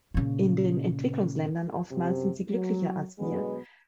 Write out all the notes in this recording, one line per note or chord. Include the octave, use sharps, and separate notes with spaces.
A#2 C#3
F#2 C3
F#3
B2 D3 F#3 G#3 B3